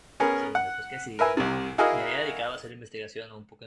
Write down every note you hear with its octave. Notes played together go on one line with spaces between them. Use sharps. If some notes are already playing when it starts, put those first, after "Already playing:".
B3 C#4 G#4 A#4
F#5
A#4 B4 E5 G#5
C2 C3
E4 F#4 G#4 A#4 D#5 F5